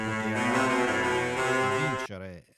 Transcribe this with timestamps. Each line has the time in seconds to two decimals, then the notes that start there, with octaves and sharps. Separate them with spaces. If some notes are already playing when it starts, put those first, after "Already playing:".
Already playing: A2
0.33 B2
0.51 C3
0.68 B2
0.85 A2
1.02 B2
1.36 C3
1.70 C3